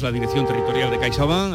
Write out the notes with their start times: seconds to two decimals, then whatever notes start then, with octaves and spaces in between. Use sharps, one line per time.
0.12 G4 A#4